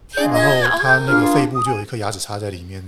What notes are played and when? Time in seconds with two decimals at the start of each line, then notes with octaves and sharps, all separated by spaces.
0.15 D4 F4 G#4 G6
0.39 G#6
0.61 G#6
0.78 G#6
0.85 G6
1.08 D4 F4 G#4 F6
1.54 D#6
1.66 G#5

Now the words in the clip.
然后它那个肺部就有一颗牙齿插在里面。